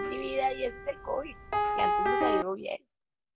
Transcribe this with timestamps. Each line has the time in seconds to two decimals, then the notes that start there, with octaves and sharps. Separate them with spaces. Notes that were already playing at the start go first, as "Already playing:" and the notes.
Already playing: G4
1.53 G#4
1.79 G#4
2.06 G4
2.21 D#4